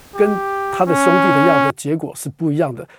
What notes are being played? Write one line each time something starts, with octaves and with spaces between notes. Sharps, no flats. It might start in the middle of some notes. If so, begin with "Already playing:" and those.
G4
C#4